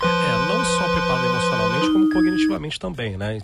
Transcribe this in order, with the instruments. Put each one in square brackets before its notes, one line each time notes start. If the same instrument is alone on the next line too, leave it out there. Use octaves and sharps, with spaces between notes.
[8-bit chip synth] F3 B4 C6
[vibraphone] D#4
[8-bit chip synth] G#6